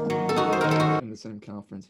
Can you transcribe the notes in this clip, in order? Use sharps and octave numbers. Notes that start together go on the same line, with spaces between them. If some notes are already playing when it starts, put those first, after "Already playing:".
Already playing: D#3 A#3
F#3
A4
D#4 F#4
C5
D#3 A#4
A4
F#4